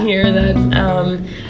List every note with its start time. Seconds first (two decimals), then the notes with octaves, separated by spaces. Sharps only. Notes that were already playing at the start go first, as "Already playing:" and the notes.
0.23 B2 A3
0.40 C2
0.56 B2 B3
0.72 C2
0.88 D3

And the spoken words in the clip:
here that um,